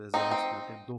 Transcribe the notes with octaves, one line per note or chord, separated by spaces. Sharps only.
C4 D#4
C4